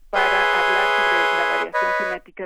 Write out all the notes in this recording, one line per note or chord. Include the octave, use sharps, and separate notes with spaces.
G#4 B4 C#5 E5 C6 D#6
B4 C#5 D#5 B5